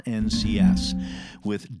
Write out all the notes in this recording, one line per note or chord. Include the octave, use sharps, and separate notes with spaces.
A#3
A#3
A#3
F#3
C4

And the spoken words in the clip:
NCS, with